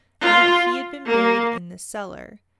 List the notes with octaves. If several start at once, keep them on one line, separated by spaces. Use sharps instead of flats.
F4
A#3